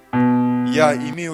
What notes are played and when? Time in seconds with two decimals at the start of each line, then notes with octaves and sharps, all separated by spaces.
0.13 B2